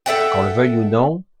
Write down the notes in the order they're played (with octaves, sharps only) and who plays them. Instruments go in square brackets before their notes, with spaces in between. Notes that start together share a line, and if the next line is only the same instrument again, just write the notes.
[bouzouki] A4 E5 F#5 G5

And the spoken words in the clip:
qu'on le veuille ou non,